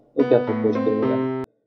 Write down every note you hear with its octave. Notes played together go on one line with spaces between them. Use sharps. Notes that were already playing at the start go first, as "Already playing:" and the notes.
B3
A2
C4
C3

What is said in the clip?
o'zgartirib qo'yish kerak bo'ladi.